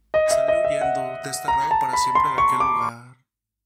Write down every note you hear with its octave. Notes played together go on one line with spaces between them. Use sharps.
D#5
E5
D#5
E5
F#5
A#5
A5
B5
C6
C#6
D6